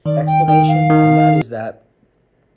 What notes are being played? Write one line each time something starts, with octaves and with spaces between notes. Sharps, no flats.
D#3 D5
G5
D#3 G5
F5
D#3